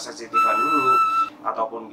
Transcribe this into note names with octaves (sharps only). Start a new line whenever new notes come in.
E6